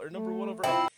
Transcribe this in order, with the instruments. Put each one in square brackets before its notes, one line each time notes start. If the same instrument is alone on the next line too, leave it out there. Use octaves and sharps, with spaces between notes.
[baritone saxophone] A3
[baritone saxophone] F3 [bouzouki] C4 E4 [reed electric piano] G5